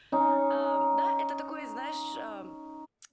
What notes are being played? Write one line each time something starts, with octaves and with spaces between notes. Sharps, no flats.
C#4 D#4